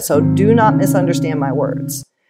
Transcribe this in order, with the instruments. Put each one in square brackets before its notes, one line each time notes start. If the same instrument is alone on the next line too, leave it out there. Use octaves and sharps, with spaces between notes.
[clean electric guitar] G#2 D#3 F#3 C4
C3 D#3 E3 C#4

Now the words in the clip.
So do not misunderstand my words.